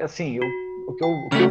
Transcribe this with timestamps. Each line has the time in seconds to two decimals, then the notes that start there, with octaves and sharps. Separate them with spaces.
0.42 F#4
1.03 G5
1.32 C#3 A3 F6 B6